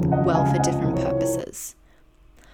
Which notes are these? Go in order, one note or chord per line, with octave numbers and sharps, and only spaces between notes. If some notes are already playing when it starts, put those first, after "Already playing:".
Already playing: F1 D#2 C#3 F3
D#5 F#5
C#2 C3 F3 F5 G#5
D#5 F#5
C2 C3 F3
C#5
C#5
C#5